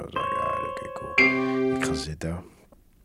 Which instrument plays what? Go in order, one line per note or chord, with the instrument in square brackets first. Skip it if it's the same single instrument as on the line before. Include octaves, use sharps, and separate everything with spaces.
[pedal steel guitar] C5 C#5
[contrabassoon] C3 [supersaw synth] G4 [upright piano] C7 D7